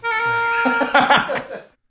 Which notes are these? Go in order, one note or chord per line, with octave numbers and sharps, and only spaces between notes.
A#4
A4
A#4